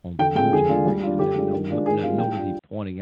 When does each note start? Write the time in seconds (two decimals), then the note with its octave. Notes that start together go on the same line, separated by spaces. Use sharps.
0.19 D3 G5
0.35 G#3 C4 F4 G5
0.52 D3 G#4
0.69 G#3 D4 F4
0.86 G3
1.03 D4 F4
1.19 D3 G4
1.36 G#3 D4 F4
1.53 D#3
1.70 G#3 D4 F4
1.86 D#3 G#4
2.03 G3 C4 F4 F5
2.19 G3 G5
2.36 D4 F4